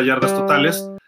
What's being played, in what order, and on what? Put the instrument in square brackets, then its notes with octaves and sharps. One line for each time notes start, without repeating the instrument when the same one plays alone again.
[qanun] G3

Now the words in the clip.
a yardas totales